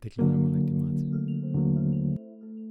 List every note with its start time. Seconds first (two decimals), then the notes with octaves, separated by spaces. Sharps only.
0.19 D3 F#3 A#3
1.54 D#2 D3 F#3 A#3